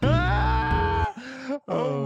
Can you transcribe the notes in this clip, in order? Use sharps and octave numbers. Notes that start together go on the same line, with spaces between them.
B1
E2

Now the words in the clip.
oh